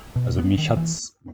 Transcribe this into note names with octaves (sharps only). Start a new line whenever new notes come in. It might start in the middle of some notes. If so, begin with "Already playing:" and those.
B2
B3
D#3
E3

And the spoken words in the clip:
Also mich hat's